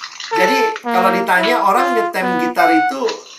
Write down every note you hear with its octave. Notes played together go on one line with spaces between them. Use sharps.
A4
A#3
E4
F4
B3
F#5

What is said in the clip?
Jadi kalau ditanya orang nyetem gitar itu